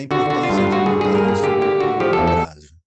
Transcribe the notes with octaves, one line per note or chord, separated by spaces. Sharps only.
D3 F#4
D3 F#4
F4
G2
F4
G2
F#4
D3 G#4
G2 G#4
A#4
A#3 G#4
D3 G4
A#3 G4
D3 F#4
F3 G4
E2 A4
A4